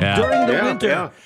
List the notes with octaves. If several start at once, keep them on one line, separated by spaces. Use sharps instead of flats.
G#5
D#5
F5
F4
F#4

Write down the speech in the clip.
Yeah. during the Yeah, winter. yeah,